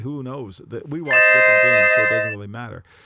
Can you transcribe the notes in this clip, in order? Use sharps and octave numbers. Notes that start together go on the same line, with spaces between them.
C5 D#5 A6 E7